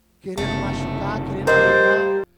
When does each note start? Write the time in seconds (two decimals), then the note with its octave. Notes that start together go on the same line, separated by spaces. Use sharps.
0.38 F#1 C3 A3
1.47 G3 A#3 A#4 C5 D#5